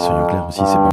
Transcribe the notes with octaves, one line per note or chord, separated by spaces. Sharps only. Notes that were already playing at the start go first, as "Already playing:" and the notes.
Already playing: F2
G2